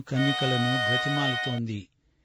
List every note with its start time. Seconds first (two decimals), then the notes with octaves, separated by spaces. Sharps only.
0.16 D#5 F#5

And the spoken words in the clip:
కన్యకలను బ్రతిమాలుతోంది.